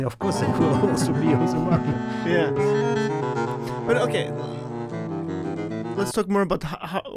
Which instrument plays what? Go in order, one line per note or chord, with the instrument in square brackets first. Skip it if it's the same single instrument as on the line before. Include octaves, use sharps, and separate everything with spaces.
[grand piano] G2 [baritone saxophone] C4
[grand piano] G#2 [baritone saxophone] A#3
[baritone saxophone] C#4
[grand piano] B2 [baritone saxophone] C4
[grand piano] C3 [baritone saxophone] C4
[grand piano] B2 [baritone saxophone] D4
[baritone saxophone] C#4
C#4
A3
[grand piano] B2 [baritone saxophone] G3
[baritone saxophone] F#3
E3
A3
[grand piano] C#3
[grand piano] C#3 [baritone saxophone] G3
[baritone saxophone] G#3
A3
A#3
A3
D#3
B2
A#2
B2
A#2
B2
A#2
[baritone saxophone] B2 [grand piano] D3
[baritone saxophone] A#2
B2
A#2
B2
A#2
B2
A#2
[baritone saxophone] A2 [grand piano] E3
[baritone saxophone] G2
F#2
G2
G#2
A2
A#2
B2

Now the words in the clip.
it. Of course, they will also be on the market. Yeah. Yes, yes. But okay, let's talk more about how, how,